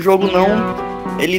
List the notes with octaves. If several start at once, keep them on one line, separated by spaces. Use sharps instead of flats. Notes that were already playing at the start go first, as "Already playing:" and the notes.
F#3 E4
B3
G4
F#3